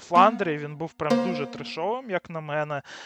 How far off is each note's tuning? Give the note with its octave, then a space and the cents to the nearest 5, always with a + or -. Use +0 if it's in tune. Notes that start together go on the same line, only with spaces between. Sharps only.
B3 -20 F5 +0 A#5 +0
A#3 +30 C5 +0 F5 +0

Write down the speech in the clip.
Фландрії він був прям дуже трешовим, як на мене.